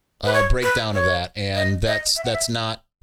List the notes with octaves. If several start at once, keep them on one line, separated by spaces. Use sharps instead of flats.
B4
C#5
B4
C#5
D#5
D#5
E5
F#5
E5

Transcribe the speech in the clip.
uh, breakdown of that, and that's that's not